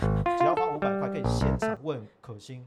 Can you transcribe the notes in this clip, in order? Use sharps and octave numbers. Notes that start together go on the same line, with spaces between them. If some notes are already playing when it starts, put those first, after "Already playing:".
G#1
F4
F4
A4
G3
A#1
C2
A3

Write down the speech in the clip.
只要花五百块，可以现场问可心。